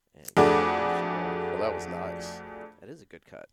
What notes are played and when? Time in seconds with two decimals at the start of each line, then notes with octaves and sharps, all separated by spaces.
0.37 F2 A3 D4 F#4 G#4 D6